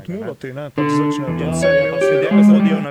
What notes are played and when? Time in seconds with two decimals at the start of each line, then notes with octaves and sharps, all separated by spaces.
0.78 D3
1.27 E2
1.62 C#5
2.01 G4
2.31 G#3
2.60 G3